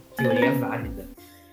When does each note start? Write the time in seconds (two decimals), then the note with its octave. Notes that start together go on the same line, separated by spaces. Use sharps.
0.19 A#3
0.25 C5
0.30 B3
0.36 B4
0.42 C#4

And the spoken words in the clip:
teoria válida.